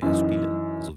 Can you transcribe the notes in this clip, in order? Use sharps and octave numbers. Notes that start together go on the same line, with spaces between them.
F#2 E3 D#4